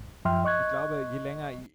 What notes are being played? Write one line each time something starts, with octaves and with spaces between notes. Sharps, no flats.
F#2 F3 E5 G5 C6 F6
D#5 C#6 F#6 G#6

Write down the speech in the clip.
ich glaube, je länger